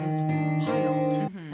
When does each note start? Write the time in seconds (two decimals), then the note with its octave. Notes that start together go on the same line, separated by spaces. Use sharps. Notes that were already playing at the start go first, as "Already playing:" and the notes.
Already playing: D#3
0.29 D4
0.66 D#3 C5